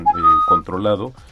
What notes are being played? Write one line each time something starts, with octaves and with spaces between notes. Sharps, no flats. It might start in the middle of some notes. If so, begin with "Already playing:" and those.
G#5
E6
D#6